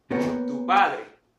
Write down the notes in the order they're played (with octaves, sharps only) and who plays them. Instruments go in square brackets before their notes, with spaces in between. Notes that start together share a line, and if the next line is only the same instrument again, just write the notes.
[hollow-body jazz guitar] A#3 B3 G4 A#4 C#5 F#5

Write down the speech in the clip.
tu Padre